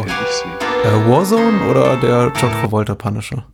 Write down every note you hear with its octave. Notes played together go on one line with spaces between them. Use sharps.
G4 B4 C#5 F5 F#5 G#5
A#3 B3 D4 F4 A4
C#4 D#4 C5
A4
A2 A4 A#4 A5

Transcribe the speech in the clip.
kenne ich sie. Äh, Warzone oder der John Travolta Punisher?